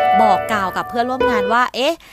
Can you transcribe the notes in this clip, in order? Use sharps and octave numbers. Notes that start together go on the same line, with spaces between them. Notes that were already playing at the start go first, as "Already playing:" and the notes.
Already playing: D5 E5 F#5
B4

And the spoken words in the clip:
บอกกล่าวกับเพื่อนร่วมงานว่า เอ๊ะ